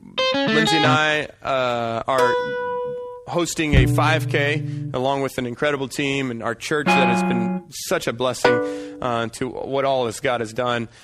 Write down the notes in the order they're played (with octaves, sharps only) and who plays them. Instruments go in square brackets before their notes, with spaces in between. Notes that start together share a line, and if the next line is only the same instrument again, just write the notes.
[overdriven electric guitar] C5
C#4
A3
G#4
C3
[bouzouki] B4
[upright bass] B2 D3
[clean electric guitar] F#3 F4 G#5
[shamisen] D3 D4 B4